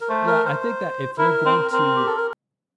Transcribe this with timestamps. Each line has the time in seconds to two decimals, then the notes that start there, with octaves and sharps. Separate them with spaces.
0.01 A#4
0.09 A3 C5
0.27 A#4
0.45 C5
1.18 E4 A#4
1.46 C4
1.72 C4 A#4
1.96 G4
2.07 A4
2.17 A#4